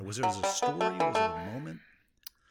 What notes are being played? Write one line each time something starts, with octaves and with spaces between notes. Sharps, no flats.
F#3
G3
B3
A3
E3
A3